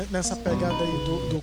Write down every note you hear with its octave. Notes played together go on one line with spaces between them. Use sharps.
A#3
F#2 B2 G3
D#4 B4
C#3
A#2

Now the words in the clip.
nessa pegada aí do, do